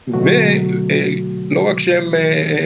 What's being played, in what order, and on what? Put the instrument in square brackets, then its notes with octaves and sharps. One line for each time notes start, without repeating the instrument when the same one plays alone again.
[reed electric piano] B2 D3 F#3 A3 F#4